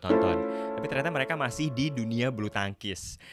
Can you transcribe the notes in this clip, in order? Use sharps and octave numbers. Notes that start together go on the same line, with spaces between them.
A3 C#4 E4 F4 A4 C5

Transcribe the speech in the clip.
tonton. Tapi ternyata mereka masih di dunia bulu tangkis.